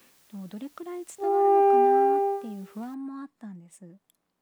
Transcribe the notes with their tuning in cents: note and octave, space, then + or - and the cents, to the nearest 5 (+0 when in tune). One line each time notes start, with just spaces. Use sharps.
G4 +25